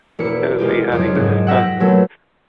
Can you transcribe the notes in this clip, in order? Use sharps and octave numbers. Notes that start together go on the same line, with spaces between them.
E1 A#3 E4 C#7
C3 G#3 F4 G4
F#1 F2
G#2
F#5 G5 E6 A#6 B6
A#2 F#3 A3 B3